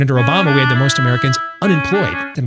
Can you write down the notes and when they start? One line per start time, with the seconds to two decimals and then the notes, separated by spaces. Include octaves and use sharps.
0.15 C#4
0.45 D4
0.74 E4
1.05 E4
1.63 C#4
1.93 D4
2.12 C#4